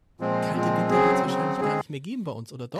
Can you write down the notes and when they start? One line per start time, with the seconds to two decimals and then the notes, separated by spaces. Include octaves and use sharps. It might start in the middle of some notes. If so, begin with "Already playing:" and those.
0.20 A#2 F3 G#3 C4
0.55 A#2 F3 G#3 C4
0.90 C#3 F#3 C4 G#4
1.26 C#3 F#3 C4
1.61 C#3 G#3 C4 G#4